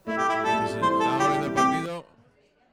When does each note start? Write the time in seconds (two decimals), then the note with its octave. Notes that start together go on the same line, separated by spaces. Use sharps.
0.07 A3 E4
0.18 G4
0.29 E4
0.44 G3 A4
0.53 A3
0.61 G3
0.81 E3 C5
1.00 A4
1.20 G3 G4
1.46 C4
1.57 A3 G4